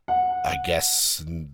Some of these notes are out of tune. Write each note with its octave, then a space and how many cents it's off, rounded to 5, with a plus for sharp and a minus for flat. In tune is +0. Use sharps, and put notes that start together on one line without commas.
F#5 -15